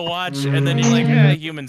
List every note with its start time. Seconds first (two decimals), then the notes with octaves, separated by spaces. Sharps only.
0.24 C#3
0.63 A#3
0.99 D3